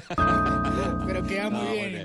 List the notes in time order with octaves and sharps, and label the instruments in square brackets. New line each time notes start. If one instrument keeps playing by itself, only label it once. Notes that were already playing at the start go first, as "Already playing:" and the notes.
[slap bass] B1 F2 [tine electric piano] A3 C#4 D#4 [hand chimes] D#6 G6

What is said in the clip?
Pero queda muy No, bien.